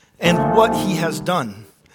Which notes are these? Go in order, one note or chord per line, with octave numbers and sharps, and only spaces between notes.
A#1 A#2 F3 A3
D#3 G3